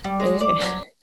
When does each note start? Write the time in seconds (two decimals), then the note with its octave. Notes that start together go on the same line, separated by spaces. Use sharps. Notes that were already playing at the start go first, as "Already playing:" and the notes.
0.04 G3
0.20 G#3
0.41 D5
0.62 F#3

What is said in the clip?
eh,